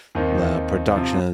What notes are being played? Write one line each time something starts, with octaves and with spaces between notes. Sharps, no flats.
D#2 D#3 C4 D#4
C3 F3